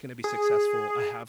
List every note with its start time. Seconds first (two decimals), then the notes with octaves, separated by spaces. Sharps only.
0.24 G#4